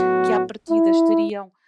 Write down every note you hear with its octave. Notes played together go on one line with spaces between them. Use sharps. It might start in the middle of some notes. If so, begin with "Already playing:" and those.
Already playing: A2 F#3 B3 F#4
E4